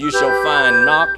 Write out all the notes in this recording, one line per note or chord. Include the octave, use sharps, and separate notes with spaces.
E6
G4 B4 G6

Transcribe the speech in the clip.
you shall find. Knock,